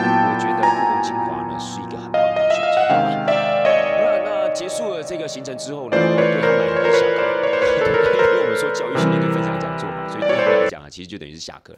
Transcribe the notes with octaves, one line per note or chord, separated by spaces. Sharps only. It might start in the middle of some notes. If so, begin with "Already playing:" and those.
Already playing: A#2 F#3 B3 E4 G5 A5
G#5 A#5
D#5 F5
D#5
E5
F5
F#5
C3 D#3 G#3 C#4 F5 G5
D5 E5
C#5 D#5
E3 A3 C#4 F4 C5 D5
B4 C#5
A#4 C5
C5
C#5
A#4 C5
B4 C#5
C5 D5
C#5
C5
B4 C#5
A4
A#4
B4
A#4 C5
C3 E3 G3
D5
C#5
C5
A4 B4